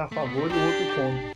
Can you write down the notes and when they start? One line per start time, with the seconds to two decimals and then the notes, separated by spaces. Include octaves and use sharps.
0.12 A3
0.25 B3
0.38 C4
0.50 D4 G4